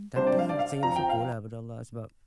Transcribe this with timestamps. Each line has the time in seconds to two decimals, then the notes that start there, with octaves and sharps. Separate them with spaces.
0.16 C3 G3 D4 C5
0.27 D5
0.39 F5
0.49 D5
0.59 F5
0.83 F2 F3 C4 A#5
0.96 G5
1.09 F5